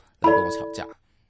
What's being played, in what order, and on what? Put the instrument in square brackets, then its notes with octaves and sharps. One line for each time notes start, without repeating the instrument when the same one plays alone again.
[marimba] E4 A4 [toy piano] D5 B5